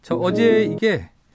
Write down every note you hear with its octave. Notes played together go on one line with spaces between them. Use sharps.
A#2
G#3 D#4
A#2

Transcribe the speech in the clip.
저 어제 이게